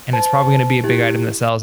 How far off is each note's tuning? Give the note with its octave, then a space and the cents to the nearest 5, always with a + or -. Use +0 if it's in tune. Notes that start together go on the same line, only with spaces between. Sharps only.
C5 -35 A5 -20
E4 +0 G4 +20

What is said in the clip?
And it's probably going to be a big item that sells.